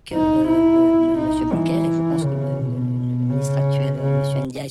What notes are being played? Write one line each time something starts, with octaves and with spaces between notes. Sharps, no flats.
D#4
E4
D#4
E3
C#3
B2
C#3
C#3